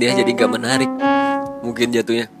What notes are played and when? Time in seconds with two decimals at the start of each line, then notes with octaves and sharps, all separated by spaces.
0.09 G3
0.39 B3
0.70 C4
1.00 C#4